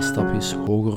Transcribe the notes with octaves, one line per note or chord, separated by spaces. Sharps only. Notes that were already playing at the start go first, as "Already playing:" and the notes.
Already playing: C#3 F#6
F#3
C#3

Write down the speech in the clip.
stapjes hoger